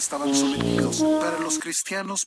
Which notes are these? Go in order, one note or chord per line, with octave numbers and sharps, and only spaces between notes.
C#3
A#1
D#4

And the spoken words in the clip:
estaban sometidos. Para los cristianos,